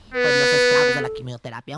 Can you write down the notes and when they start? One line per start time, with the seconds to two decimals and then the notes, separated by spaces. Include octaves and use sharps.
0.14 B3 B4
0.99 A4